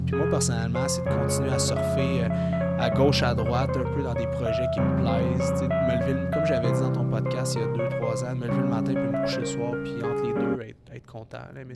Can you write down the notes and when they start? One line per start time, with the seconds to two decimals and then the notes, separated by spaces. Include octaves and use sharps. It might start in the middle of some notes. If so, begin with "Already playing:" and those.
Already playing: F2 C3
0.13 G#4
0.75 C5
1.05 F2 C#3 F3 G#3 C#5
1.29 C#5
1.52 C#5
1.68 C#5
1.76 E5
1.99 C#5
2.30 E5
2.53 E5
2.61 C#5
2.82 E5
2.91 E2 C3 G3 C#5
3.38 C5
3.46 C#5
3.53 C5
3.61 C#5
3.69 C5
3.85 A#4
4.16 C#5
4.46 E5
4.78 F2 C#3 G3 C4 C#5
5.08 C5
5.40 C#5
5.71 E5
6.01 C#5
6.33 E5
6.63 C3 E3 G3 C5
7.26 C5
7.56 A#4
7.79 C#5
7.92 C#5
8.02 C5
8.49 C#3 G3 C#4 C#5
8.96 C#5
9.14 E5
9.23 C#5
9.33 C5
9.42 A#4
9.73 A#4
10.04 G#4
10.36 G3 A#3 C#4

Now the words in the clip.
Puis moi, personnellement, c'est de continuer à surfer. Euh, à gauche, à droite, un peu dans des projets qui me plaisent. me lever, comme j'avais dit dans ton podcast il y a deux, trois ans, me lever le matin puis me coucher le soir, puis entre les deux, être, content, aimer